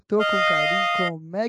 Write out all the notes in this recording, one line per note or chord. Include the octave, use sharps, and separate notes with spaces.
D#5 F5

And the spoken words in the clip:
tô com o Carlinhos. Como é